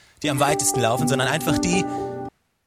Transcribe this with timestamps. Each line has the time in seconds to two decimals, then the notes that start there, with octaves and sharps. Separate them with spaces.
0.24 D4
0.48 G4
0.74 G4
0.99 B2
1.23 G4
1.48 D4
1.73 G4
1.98 G4